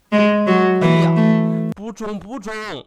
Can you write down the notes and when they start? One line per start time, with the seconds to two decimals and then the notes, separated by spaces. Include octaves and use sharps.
0.12 G#3
0.47 F#3
0.82 E3
1.16 A3